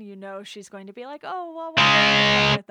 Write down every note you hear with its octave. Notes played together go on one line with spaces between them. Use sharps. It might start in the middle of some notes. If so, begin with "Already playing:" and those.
C#3 G#3